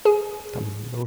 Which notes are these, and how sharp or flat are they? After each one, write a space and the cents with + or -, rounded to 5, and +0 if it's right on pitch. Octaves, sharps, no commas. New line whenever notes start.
G#4 +0 G#5 +30